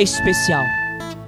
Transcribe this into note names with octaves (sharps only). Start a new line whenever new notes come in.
A5